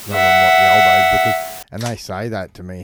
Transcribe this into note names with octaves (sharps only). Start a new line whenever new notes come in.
E5 F#5